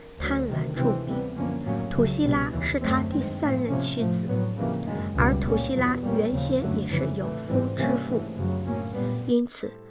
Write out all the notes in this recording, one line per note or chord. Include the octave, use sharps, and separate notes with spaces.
D2 D3 F#3
D2 C3 D#3
C3 E3 G#3 C4
C3 E3 G3 B3
F#2 D3 F3 A#3 C#4
A2 F#3 A#3 C#4
C#2 C#3 F#3 A3
C2 B2 G3
D#2 C#3 E3
F#2 D3 F#3 A3 C4
G2 D#3 G#3 C4
A2 F3 A3 C4
C3 F3 A#3 C#4
A2 F3 A3
A2 F#3 B3
F2 C#3 E3 G3 A#3
F#2 D#3 G#3
C#2 B2 G3
A#2 G3 A#3 C#4
E2 B2 F#3 B3
A#2 G3 A#3 C#4
D#2 C#3 F3
F#2 D3 F#3 A3
F2 C#3 E3
A2 E3 A3
G#2 E3 G3 C4
C3 E3 G3 A#3 C#4
G#2 E3 A3
F#2 C#3 F#3
A2 F#3 A#3 C#4
A#2 G3 B3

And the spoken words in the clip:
贪婪著名。土西拉是他第三任妻子，而土西拉原先也是有夫之妇，因此